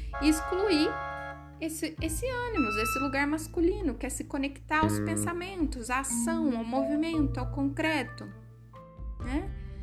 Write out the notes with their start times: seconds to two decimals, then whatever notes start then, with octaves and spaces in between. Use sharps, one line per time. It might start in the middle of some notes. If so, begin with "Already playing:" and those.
0.13 C#5 E5 F5 G#5 C#6
2.56 E6
4.83 G#2
6.10 A#3
6.76 E5
7.14 A#2
7.86 A6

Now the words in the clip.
e excluir esse, esse ânimo, esse lugar masculino, que é se conectar aos pensamentos, à ação, ao movimento, ao concreto. Né?